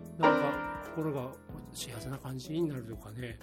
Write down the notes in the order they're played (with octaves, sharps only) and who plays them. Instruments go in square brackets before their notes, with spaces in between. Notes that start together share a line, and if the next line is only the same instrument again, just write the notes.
[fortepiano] C4 D4 A#4 B4 G5 A#5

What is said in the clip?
なんか心が幸せな感じになるとかね。